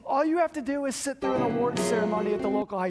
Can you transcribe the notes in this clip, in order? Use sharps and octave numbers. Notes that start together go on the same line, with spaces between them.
G4 B4 D#5 G5 A5
B2 D3 F#3 A#3 C#4 E4
B3
F#3 E4 F4 G#4 A#4 E5
F#4 A4
C4